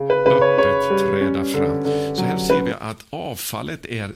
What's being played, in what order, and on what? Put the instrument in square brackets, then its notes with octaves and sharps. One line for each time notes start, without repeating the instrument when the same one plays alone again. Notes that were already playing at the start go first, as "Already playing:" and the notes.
Already playing: [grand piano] C#3
[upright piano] B4
[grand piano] C#3 [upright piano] B4
[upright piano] C#5
[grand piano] C#3 [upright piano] C#5
[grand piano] G3
C#4
D3
D3
F#3
[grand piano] C#4 [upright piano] B4